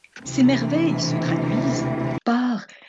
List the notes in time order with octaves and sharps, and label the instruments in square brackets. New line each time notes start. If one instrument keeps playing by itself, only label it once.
[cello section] D2 C3 E3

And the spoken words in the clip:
ces merveilles se traduisent par